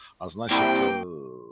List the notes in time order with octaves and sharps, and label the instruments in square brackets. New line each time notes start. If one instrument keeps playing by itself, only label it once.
[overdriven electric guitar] C2 [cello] A#3 G5